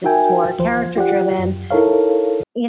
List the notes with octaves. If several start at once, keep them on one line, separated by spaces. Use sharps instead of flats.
D#4 F#4 A#4 E5 G5 G#5
D2 F3 C5
F4 G4 D5 F#5
F#2
D#4 E4 A4 A#4 C#5 F5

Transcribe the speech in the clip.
it's more character driven. You